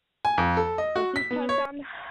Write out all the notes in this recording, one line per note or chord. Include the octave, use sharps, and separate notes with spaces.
G#5
F2
A4
D#5
F#4
B6
B3
C#5